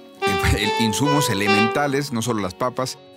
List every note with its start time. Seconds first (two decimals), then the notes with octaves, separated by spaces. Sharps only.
0.22 G4
0.63 A4
1.05 B4
1.47 G4